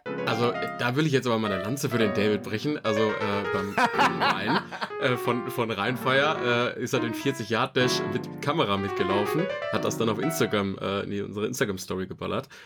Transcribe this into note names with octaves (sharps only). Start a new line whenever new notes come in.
C#3 F3 G#3 C4 A4 B4
B4 C#5
F5 G5
E5 F#5
D#5 F5
D#5
D5 E5
E5
A#2 G3 B3 C#5 D#5
C#5
C5 D5
A#4 C5
A4 B4
A4 B4
G#4 A#4
A#4
F#2 C#3 F3 A#3 G4 A4
G#4
G4
F#4
F4 G4
A2 E3 G3 A#3
A4
G#4
G4
E4 F#4
D#4 F4
D#4
E4
G2 D3 F3 G#3 B3 E4 F#4
G4
F#4
F4
E4 F#4
G4
F#4 G#4
B4 C#5
C5 D5
D5 E5
C3 D#3 F#3
E5 F#5